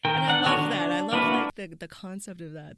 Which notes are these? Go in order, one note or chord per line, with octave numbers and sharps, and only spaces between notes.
D#3 A#4 G5
D4 F#5
D3 D#3 B3 F#4 C#5
D4
A#3 D4 E4 F#4 B4